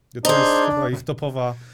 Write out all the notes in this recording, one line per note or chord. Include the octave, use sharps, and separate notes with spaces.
D4 D#4 G#4 C5